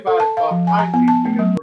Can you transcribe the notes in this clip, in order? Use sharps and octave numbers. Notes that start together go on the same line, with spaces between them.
A4
A5
F5
F3
G#5
A#5
B3
A5
A3
F#3